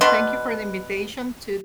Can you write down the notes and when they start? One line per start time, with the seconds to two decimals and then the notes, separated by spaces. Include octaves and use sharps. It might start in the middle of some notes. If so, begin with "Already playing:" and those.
0.01 B2 D4 B4 C6